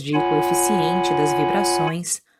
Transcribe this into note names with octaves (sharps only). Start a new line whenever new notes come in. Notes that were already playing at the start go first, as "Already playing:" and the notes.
F4 C#5 F#5 G#5 B5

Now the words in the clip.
de coeficiente das vibrações